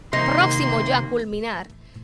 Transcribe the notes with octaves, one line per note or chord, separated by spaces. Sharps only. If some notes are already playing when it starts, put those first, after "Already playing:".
C3 D#3 A#3 D#4 C6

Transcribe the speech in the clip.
próximo yo a culminar